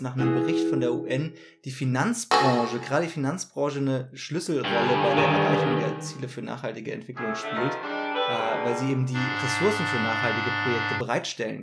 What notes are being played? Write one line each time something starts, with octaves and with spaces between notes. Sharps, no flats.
E3 F#4 G#4
A3 F#4 G#4
G2 D3 G3 G#5
D#3
F2 A2 A3 G#4
D3 A3
E2 B2 D#3 F3
D#3 G3 G#3 D4
G4 A4 B4
B2 D3 D#3 G3 G#3
G#2 D4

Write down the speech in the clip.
nach einem Bericht von der UN die Finanzbranche, gerade die Finanzbranche, eine Schlüsselrolle bei der Erreichung der Ziele für nachhaltige Entwicklung spielt äh, weil sie eben die Ressourcen für nachhaltige Projekte bereitstellen